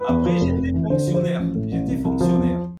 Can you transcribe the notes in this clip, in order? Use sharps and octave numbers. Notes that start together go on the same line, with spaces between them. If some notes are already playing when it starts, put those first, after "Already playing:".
Already playing: B4
E2
F3
F1
F1
E3
D3 C5
F3
C5
F3
A1
A2
A1
C2
C2
F3
E2